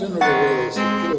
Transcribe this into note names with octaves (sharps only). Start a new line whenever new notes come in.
D#3 C4 F#5 C#6 A6
G#3 C4